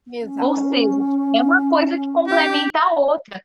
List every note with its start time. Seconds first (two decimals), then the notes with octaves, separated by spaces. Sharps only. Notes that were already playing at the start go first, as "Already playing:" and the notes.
0.22 C#4
2.28 G4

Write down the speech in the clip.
Exatamente. Ou seja, é uma coisa que complementa a outra.